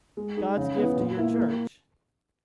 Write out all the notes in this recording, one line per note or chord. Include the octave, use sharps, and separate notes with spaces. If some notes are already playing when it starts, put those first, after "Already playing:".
G#3
D#4 G#4
C#3
E3 B3
A#2
A#3 E4
A#3